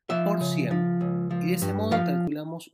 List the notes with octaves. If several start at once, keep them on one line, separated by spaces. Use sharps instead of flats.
F3 E5
C#3
F3
C#2
F3
G2
F3 F5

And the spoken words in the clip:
por 100. Y de ese modo calculamos